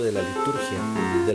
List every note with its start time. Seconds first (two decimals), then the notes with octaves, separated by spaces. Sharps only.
0.16 C4
0.36 A4
0.55 C4
0.76 A2
0.96 F#2
1.11 F4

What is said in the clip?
de la liturgia de